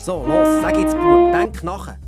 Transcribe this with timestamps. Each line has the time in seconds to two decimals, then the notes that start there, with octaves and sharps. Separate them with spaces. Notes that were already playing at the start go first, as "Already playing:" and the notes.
0.25 D#4
0.61 D#4
0.97 F4